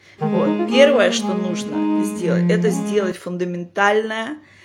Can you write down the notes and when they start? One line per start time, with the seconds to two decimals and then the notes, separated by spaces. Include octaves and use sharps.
0.21 D#3 G#3
0.34 F3
0.47 D#4
0.59 F4
0.71 A#3 G#4
1.21 G#3 G#4
1.71 G#3 D#4
2.22 F3
2.66 A#3
2.72 G#3 C#4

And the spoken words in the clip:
Вот. Первое, что нужно сделать, это сделать фундаментальное